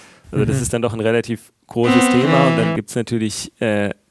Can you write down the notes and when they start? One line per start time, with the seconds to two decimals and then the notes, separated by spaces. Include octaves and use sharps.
1.85 B3 C4
2.26 E3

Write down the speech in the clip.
Also das Mhm. ist dann doch ein relativ großes Thema und dann gibt es natürlich, äh,